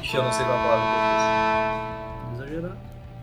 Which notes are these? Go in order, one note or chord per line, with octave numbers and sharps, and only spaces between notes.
A3 E4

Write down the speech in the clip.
Que eu não sei qual é a palavra em português. Exagerado.